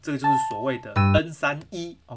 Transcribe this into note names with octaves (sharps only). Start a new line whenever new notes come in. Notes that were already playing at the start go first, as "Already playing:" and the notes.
A5
G2 E6 D#7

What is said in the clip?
这个就是所谓的 N 三一哦。